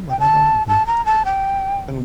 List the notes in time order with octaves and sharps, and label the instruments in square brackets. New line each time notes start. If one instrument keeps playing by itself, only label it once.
[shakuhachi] G5
A5
A5
A#5
A5
G5